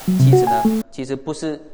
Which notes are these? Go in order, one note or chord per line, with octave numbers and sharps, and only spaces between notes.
F#3
C3
F#4
G#5
A3